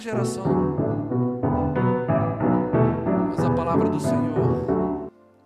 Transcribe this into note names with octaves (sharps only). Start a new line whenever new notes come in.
B2 A3 F#4 A4
E2 D3 F#3 B3 F#4
A1 A2 E3 A3 D4
B2 B3 F#4
E1 D2 D3 B3
B2 F#3 B3
A1 A2 E3
B1 B2 F#3 B3
E2 B2 A3 E4 A4
A1 A2 F#3 D4
E2 B2 B3
F#2 D3 F#3 A3
A1 A2 E3 B3 D4
F#1 E2 B2 A3 F#4
D2 D3 F#3 A3 F#4